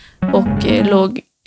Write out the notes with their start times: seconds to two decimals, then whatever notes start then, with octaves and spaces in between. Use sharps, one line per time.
0.22 F#3
0.28 C#4
0.34 A#3
0.45 G#1 F#2 C#3 G#3
0.57 G#3
0.68 A#3
0.80 G#3